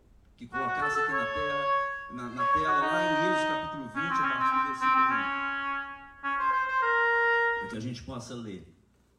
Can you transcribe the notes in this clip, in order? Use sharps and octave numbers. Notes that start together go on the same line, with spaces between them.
F#4
F#4
A4
A4
C#5
C#5
C#5
F#4
D#4
C#4
C4
C#4
C4
C4
C4
C4
C#4
C#4
C5
C5
C5
A#4